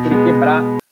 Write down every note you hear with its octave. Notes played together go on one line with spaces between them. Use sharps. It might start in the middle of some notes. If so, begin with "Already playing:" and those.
Already playing: B2
G#3 B3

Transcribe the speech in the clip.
querer quebrar